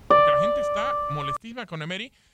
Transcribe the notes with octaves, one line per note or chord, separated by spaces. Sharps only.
D5